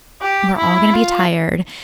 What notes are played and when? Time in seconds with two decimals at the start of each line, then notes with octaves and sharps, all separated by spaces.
0.21 G4
0.58 E4
0.94 F4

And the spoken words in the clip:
We're all going to be tired,